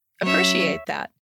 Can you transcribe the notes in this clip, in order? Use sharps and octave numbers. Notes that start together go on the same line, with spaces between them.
F#3 C#4 C#5 E5